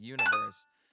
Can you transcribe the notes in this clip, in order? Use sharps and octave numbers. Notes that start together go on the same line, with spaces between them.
A5
F#6
D#6